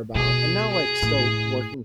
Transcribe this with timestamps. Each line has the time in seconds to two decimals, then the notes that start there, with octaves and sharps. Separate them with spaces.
0.15 B2 G#4
0.73 G#4
1.02 A2